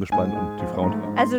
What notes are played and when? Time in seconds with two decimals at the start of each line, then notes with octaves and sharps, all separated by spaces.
0.12 G#2 G#5
0.35 G#3
0.59 F3
0.82 G#2 A#5
1.06 G#2
1.18 C6